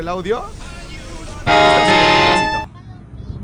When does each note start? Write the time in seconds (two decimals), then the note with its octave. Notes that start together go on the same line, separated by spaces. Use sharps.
1.47 D#2 D#4 G#4 F5
1.88 F#3 F4 A5